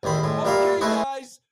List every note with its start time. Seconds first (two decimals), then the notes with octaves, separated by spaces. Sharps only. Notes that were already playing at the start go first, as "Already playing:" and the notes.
0.03 A1 E2 D#3 C5 B5
0.23 A2 G#3
0.45 A#2 G3 E5 F5 A#5 C6
0.81 A3 E4 G#4 B4 C5 D#5